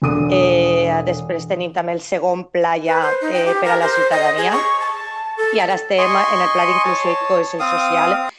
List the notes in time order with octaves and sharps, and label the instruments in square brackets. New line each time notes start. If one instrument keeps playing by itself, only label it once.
[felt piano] E1 D3 D#6 D#7
[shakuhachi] B4
C5
D#4
G5
G4
A#4
C5
D#5
G#4
C#6
A5
A4
[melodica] D#5 G#5 C6 C#6
C#5 A5
C4 F5 D#6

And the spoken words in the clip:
Eh, després tenim també el segon pla ja eh, per a la ciutadania. I ara estem en el pla d'inclusió i cohesió social